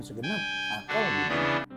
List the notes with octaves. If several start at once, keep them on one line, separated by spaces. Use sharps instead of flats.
G5 G#5
D3 D4 F#4
C#3 E3 B3 D4